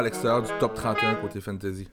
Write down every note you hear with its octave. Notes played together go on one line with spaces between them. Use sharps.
D#3 F#3
A2
E3 G#3
A2
E3 G#3
A2 G#4
E3 G#3